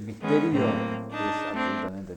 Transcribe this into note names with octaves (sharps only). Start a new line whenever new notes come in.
D#3 G#3 B3 C#4
A2 F#3 A3 A#3 C4
D4 D#4 A5
A3 C4 D4